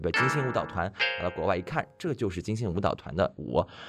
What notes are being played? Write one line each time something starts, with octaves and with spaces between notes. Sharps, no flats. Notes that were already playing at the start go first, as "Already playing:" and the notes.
E3 A#3 D4 A4
G#4 A#4 C5 C#5 F5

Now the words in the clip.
比如金星舞蹈团拿到国外一看，这个就是金星舞蹈团的舞，